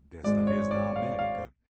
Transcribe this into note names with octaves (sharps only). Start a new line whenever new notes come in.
G#1 G#2 G#3 D5
C#5
D5
F5
F5